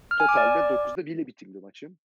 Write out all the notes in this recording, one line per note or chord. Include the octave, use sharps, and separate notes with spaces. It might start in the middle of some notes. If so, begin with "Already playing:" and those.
F6
G#5
D6
D5